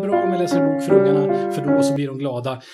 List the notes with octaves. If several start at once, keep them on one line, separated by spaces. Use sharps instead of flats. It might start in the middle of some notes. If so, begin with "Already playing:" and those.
Already playing: G3
F4
C#4
G3
F4
C#4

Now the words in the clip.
bra om jag läser en bok för ungarna för då så blir de glada.